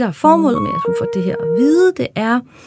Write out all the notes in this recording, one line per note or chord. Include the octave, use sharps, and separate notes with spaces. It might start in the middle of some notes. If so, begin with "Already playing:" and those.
G3
C#6
A#4